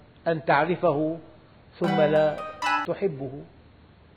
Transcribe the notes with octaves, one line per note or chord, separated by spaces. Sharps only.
G3 B4 F#5 G5
G5
D#5
D4 G#5 B5 E6 F#6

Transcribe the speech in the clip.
أن تعرفه ثم لا تحبه.